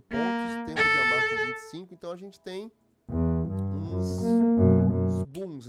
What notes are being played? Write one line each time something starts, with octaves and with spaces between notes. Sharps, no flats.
A#3
A4
E2
G2
F#2
A#3
F#2 B2
F#2